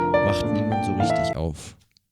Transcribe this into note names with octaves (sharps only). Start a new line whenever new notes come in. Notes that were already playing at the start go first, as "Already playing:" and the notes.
Already playing: F1 F2 D3 F3 A#4
D5
A#1 A#2 A3 D4
G5
A2 E3 A3 F5
E5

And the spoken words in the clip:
wacht niemand so richtig auf.